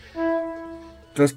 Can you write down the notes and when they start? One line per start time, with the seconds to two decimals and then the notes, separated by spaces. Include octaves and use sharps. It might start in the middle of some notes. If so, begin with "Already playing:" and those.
0.16 E4